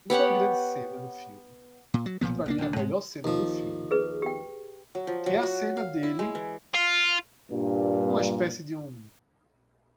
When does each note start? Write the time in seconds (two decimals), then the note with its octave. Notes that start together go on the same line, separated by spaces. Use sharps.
0.10 B3 G4 C#5 F#5
1.94 A#2
2.06 F#3
2.21 B1 A#2 F3 B3
2.46 C2 A#3 D4
2.58 D#1 D2 D4
2.76 G#2 G#3
3.24 D#2 F3
3.91 G#4 B4
4.22 G4 G5
4.95 F#3
5.07 F3
5.26 F#3
5.43 F#4
5.77 F5
6.03 E4
6.19 G#3
6.35 E3
6.75 F4
7.51 G2 A#2